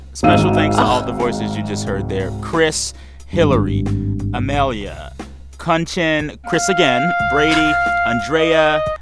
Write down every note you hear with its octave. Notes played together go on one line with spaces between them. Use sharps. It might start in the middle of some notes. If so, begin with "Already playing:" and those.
G#1 D#4 F#4 F5 E6 D#7
G#1 G2
F5
D#5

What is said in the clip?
Special thanks to all the voices you just heard there Chris, Hillary, Amelia, Kunchin, Chris again, Brady, Andrea,